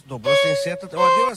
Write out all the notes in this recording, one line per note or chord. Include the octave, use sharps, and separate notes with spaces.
C#5
C5